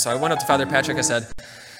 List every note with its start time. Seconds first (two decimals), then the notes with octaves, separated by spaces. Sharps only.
0.10 E5
0.23 F#5
0.36 G#5
0.50 F#2 A5
0.69 D#3
0.87 D#3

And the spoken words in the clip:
So I went up to Father Patrick. I said,